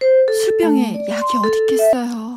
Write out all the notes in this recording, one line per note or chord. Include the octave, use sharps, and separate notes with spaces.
C5
A4
A3
D5
C6
A4
E5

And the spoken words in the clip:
술병에 약이 어디 있겠어요?